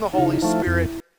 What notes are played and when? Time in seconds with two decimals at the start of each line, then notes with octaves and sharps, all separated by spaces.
0.13 D#4
0.18 C#3 E4
0.42 F3 A3
0.67 F2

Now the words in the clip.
the Holy Spirit.